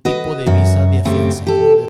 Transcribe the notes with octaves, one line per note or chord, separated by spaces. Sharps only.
F#4 B4 D#5
F#2 F#4
F#2 C#3 A3 C4 G4
G4 A4